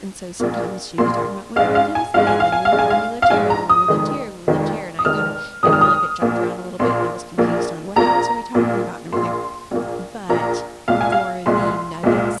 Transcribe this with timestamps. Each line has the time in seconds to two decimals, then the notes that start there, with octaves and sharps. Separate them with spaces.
0.40 A#1 A#2 A#3
0.98 A#1 A#2 A#3 C6
1.56 A#1 G#2 G#3 F5
1.75 F5
1.95 G#5
2.14 A#1 G#2 G#3 F5
2.27 G#5
2.40 F5
2.52 G#5
2.65 F5
2.72 A#1 G#2 G#3
2.79 G#5
2.90 F5
3.22 F5
3.30 A#1 G#2 G#3 G#5
3.50 A#5
3.69 D#6
3.88 F1 F2 D#3 G#3
4.47 F1 F2 D#3 G#3
4.99 D#6
5.05 F1 F2 D#3 G#3 F6
5.63 F1 F2 D#3 G#3 D#6
5.73 F6
5.81 D#6
6.22 A#1 A#2 F3 A#3
6.79 A#1 A#2 F3 A#3 C6
7.38 A#1 A#2 F3 A#3
7.96 A#1 A#2 F3 A#3 A#5
8.54 A#1 A#2 A#3
9.13 A#1 A#2 A#3 C6
9.71 A#1 A#2 A#3
10.29 A#1 A#2 A#3 A#5
10.88 C2 A#2 G#3 F5
11.01 G#5
11.12 F5
11.46 C2 A#2 G#3 C6
12.03 C2 A#2 G#3